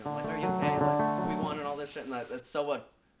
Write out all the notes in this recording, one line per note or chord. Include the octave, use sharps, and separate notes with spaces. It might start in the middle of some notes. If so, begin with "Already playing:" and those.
D3
A3
F#3
D3
D3
A3
F#3